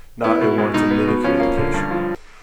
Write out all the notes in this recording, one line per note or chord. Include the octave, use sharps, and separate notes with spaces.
B3 E4
B2
G#3
B2 D#4
B3
B2
F3 C#4
A#3
D3
G2
F3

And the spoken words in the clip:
not a one to many communication.